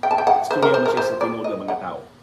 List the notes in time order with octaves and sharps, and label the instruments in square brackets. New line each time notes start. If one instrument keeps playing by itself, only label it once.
[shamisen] G5
A5
G5
F#5
C5
A#4
C5
A#4
C5
D5
D#5
F#5